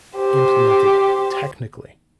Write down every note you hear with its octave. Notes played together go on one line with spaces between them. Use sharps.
G4 C5